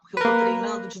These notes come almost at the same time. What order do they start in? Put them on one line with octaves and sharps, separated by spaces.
B4 A#4 A#3